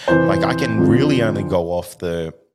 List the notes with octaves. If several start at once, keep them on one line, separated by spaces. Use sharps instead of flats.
F2 C3 E3 C5
F2 D3 F3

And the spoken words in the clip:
Like I can really only go off the